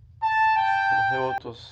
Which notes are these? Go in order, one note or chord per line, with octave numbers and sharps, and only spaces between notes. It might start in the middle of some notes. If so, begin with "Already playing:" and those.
A5
G5